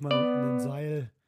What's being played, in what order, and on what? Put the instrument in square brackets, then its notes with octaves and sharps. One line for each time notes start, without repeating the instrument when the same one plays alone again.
[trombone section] B3 [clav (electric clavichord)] D5